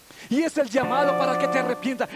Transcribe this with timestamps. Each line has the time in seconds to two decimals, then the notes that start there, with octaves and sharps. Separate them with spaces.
0.83 F3 D4 F#4 D5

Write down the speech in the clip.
Y es el llamado para que te arrepientas.